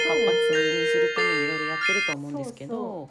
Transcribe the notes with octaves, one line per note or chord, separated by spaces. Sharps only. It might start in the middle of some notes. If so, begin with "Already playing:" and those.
Already playing: A#4 F6 A6 C7 D#7 G7
G6 A#6 F7
A4 D6 A6 C7 F7
F6 A6 C7 D#7